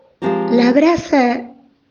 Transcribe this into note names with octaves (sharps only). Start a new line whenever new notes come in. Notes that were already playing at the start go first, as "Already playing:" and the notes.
F3 G#3 C4 G4 A#4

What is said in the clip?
la abraza